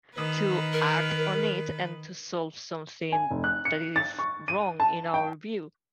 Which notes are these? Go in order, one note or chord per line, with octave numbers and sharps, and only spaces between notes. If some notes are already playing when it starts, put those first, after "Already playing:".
D#3 B4
A#4
G#5
F1
F#6
C#7
A6
C#6
D#7
A5
G5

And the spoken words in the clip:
to act on it and to solve something that is wrong in our view